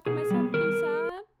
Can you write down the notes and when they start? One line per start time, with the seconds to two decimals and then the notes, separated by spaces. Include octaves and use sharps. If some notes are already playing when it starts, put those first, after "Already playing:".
0.06 B2 G#4
0.31 G3 B3
0.54 D#3 A#4